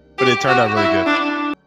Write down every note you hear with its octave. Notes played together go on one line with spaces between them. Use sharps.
G4
F#4
E4
D4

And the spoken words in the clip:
but it turned out really good.